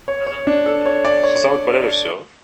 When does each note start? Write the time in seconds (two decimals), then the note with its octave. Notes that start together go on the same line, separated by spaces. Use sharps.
0.08 C#5
0.27 C#5
0.47 D4
0.66 A4
0.86 C#5
1.05 D5
1.24 C#5